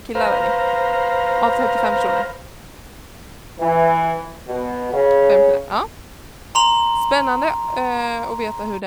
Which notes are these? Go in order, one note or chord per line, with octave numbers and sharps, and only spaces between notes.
B4 C5 F5 A#5
E3
B2
C#3
A#5 C6 F7